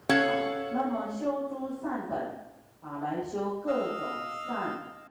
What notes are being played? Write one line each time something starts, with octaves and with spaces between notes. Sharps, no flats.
C#4 A4 C#5 F5 F#5
D#5 F5 E6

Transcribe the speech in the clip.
啊。那么修诸善本啊，来修各种善